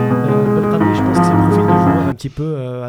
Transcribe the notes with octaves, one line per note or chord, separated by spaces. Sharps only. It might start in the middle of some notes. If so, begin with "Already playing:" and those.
Already playing: B2 G#3
B2
G#3
G#3
G#3
G#2
G#1
F3
G#2
G#3
F3
F#2